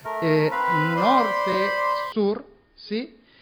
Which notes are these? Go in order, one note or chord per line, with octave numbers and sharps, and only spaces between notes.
A3 A#4
C4 B4 F5 B5
C5 D5 B5 C6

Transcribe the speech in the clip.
eh, norte-sur, ¿sí?